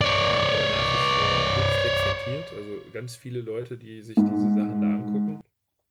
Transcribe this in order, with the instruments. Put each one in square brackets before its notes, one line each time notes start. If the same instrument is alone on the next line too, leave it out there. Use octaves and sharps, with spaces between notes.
[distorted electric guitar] C#5 D5
[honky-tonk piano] G#2